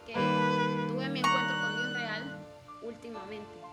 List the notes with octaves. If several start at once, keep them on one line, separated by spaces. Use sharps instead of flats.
D#3 G3 A#3 B4
A#5 C#6 F#6